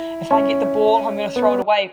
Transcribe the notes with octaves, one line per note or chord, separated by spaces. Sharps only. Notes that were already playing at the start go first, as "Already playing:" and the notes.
Already playing: E4
C#4
B3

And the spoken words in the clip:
if I get the ball, I'm going to throw it away.